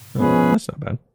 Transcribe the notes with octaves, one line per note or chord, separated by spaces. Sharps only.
F3 G#3 B3 C#4 G#4 B4